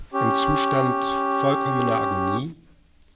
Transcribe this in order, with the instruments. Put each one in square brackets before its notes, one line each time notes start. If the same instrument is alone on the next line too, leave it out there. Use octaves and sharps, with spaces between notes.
[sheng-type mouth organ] C#4 G4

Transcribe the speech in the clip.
im Zustand vollkommener Agonie.